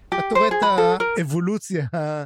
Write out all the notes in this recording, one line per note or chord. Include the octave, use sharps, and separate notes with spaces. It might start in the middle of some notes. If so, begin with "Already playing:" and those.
G4
C5
G#4
B5
A4
A#4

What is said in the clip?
אתה רואה את האבולוציה